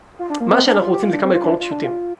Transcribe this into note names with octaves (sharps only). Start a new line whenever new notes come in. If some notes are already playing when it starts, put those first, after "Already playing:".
F4
D4
A#3
C4
D4
F4
G4
F4
D4
C4
F4
D4
F4
D4
F4